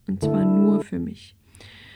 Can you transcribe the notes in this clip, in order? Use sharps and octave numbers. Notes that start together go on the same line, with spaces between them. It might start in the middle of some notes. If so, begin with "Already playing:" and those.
D3 A3 E4 A4